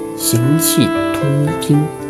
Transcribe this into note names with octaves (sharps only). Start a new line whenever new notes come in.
E4